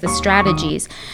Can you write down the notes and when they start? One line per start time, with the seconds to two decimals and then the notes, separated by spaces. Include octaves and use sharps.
0.06 D#2 C#6
0.32 D#6
0.39 C#6
0.45 D#3 D#6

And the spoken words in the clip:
the strategies,